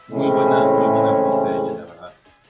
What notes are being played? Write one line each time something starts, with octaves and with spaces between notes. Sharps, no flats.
A2 C#3 E3 G#3 C4 C#4